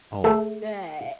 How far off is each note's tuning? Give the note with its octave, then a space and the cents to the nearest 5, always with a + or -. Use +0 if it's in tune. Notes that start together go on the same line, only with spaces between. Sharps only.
A3 -5 G#4 +15